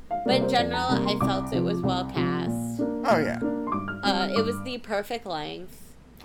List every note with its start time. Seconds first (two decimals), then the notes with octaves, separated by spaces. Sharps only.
0.11 F5
0.26 C3 G3 A#3 D5
0.41 C5
0.57 F2 D5
0.73 A#5
0.89 C3 G3 A#3 A#5
1.05 C6
1.21 C2 D6
1.52 C3 F3
1.83 C2
2.16 C3 F3
2.46 A#2
2.79 A#3 D4
3.09 A#2 F6
3.42 A#3 D4
3.67 C6
3.72 G2 D6
3.88 F6
4.03 G3 C4 F6
4.20 F6
4.36 G2 D6